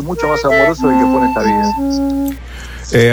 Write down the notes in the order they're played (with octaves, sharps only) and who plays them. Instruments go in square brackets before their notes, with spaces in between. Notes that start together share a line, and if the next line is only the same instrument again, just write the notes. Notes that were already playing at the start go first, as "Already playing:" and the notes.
[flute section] A#4
A4 E5
[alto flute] C4 [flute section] A5
[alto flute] G#3
C#4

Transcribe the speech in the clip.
mucho más amoroso del que fue en esta vida. Eh,